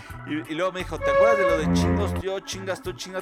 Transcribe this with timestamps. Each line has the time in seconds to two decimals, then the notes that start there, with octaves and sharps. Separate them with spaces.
1.03 C#5
1.63 F2